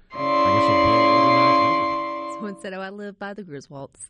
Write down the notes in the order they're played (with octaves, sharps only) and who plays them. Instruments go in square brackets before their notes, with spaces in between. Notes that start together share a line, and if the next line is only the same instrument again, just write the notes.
[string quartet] C#3 E4 D5 C6